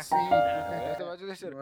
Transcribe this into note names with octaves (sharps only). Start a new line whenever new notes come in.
G5 A#5
D5 F5